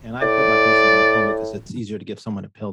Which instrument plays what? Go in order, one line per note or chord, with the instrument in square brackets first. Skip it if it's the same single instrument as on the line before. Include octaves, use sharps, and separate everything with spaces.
[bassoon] A2 [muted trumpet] D5